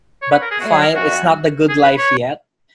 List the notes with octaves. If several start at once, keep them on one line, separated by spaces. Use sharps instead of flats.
C#5
B4
A#4
G#4
F#4
G#4
A#4
F#4
G#4
B4
C#5